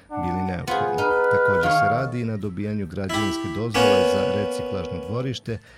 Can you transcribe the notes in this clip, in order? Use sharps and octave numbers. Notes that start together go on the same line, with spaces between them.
D4 F#5
B3 F4 G#4 C5
D#4 B4 F6
D#3 C#5 F5
E4 G4
A#3 B3 C#4 C#5